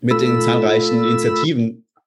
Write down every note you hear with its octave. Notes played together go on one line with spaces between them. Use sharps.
A3 F4 A4 B5 E6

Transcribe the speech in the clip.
mit den zahlreichen Initiativen,